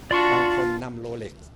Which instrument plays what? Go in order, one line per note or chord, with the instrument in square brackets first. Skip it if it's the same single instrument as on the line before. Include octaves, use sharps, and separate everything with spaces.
[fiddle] D4 F#4 [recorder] F4 [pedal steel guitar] D5 C6 C#6